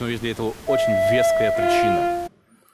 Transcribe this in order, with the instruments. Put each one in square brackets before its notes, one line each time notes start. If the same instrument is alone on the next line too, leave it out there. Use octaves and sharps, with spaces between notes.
[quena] E5
[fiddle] F4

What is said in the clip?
у него есть для этого очень веская причина.